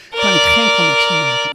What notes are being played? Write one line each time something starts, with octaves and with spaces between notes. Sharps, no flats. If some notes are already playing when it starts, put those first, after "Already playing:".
A#4 D5